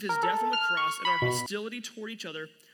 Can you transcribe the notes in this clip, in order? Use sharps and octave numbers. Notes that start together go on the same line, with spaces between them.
A#4
A4
F6
C#6
B5
B2